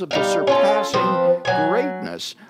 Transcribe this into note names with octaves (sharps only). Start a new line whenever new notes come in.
G3 D#4 F5
C#4 F4 A4
F3 C4 B4
F#3 G#5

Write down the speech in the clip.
of the surpassing greatness